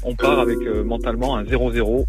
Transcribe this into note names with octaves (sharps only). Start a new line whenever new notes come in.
B3 C#4 F4 F#4 B4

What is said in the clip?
On part avec euh, mentalement un 0-0.